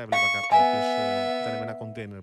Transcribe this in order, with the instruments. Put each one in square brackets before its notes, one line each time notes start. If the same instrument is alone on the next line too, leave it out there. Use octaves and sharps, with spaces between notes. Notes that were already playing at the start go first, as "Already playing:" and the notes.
[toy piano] F5 [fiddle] C#6
[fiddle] B3 E5 [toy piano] G#5